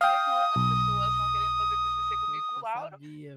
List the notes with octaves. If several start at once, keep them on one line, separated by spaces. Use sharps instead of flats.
F5 G5 D#6
B1